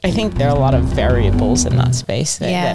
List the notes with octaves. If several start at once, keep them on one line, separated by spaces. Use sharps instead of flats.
E4
F2
B2
C3
D1
C#2
F#1
B3
D#2
B2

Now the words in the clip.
I think there are a lot of variables in that space that, Yeah.